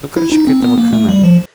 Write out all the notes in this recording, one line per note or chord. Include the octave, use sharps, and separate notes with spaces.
E4
D#4
C4
B3
A#3
A3
G3
F3